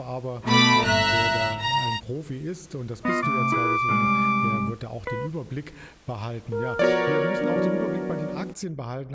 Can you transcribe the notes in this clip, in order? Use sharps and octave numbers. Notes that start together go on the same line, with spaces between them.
B2 A3 A4 B5 D6
G1 E5 A#5 F#6
A#5
B3 F4 D#5
C3 A3 D6
E4 G#4 B4
C3 G3 G#3
B4
A#4
F3 B3 F#4 A#4 C#5 D5
E3 B3 D4
F#3